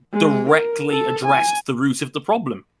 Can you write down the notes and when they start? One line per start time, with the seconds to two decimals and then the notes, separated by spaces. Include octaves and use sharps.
0.13 G#3
0.49 A#4
0.90 A4
1.25 G#5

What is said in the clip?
directly addressed the root of the problem